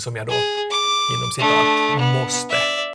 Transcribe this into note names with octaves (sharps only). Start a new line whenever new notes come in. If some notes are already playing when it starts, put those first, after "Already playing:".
G#4
D6
A3 D4
B3
D5 E5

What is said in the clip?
som jag då inom citat måste